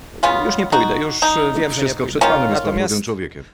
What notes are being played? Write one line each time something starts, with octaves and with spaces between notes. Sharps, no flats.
C#3 G#3 B3 C#4 F4
D#4 F#4
D#4
D#3 A#3 C#4 F4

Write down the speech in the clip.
Już nie pójdę, już e, wiem, że nie Wszystko pójdę. przed panem, jest pan natomiast, młodym człowiekiem.